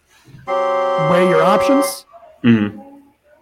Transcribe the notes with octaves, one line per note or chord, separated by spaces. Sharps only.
F#3 C4 G4 C6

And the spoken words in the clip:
weigh your options, Mhm.